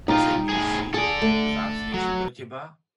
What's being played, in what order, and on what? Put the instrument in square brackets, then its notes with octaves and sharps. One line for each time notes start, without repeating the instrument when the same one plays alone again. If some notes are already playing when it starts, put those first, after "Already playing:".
[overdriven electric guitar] B1 F4 [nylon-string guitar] D#4 G4
[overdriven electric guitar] A2 G#4
[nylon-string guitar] G#4 [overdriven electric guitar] A4 D5
[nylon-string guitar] A3
[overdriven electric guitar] F#3